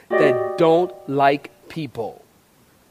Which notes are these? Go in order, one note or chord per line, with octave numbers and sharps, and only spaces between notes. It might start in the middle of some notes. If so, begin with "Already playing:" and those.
F#4 G4 D5 D#5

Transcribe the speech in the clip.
that don't like people.